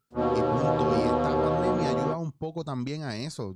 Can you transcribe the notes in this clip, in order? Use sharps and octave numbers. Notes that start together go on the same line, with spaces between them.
D#2 B2